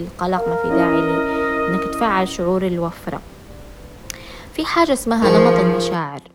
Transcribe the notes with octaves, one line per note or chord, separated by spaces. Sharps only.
A#4 F5
C#4 E4 D#5
D#3 F3 G#4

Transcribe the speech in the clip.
للقلق ما في داعي لأنك تفعل شعور الوفرة. في حاجة اسمها نمط المشاعر.